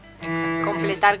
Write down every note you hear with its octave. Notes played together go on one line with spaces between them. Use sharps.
E3